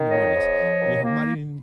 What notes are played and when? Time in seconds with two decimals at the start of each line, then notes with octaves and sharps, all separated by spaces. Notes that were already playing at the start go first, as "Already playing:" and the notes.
Already playing: D#3
0.10 F2 C#5 D#5
0.33 F2
0.57 F3
0.79 D#2
1.03 A#3